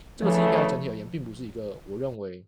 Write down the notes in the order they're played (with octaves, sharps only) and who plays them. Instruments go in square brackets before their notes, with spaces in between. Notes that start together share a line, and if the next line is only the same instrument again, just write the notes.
[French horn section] D2 C#3 E3 A3 [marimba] F3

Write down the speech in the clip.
这个 CPI 整体而言并不是一个我认为